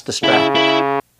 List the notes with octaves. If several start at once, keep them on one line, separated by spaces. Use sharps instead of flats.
C#3 E4
E4